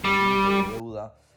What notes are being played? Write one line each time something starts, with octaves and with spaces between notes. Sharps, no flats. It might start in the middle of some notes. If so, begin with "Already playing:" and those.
G3